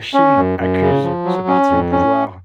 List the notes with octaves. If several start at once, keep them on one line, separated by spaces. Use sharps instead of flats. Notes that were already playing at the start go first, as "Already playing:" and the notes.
C#4
F#2
F#2
C#3
F3
F#3
C#4
F2
C#4